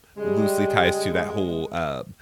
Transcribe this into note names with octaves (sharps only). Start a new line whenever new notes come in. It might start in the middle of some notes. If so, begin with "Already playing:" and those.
C#3 G3 G#3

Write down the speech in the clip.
loosely ties to that whole uh,